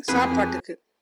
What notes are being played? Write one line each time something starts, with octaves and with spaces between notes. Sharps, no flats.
F2 G#4 B4
F2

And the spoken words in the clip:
சாப்பாட்டுக்கு.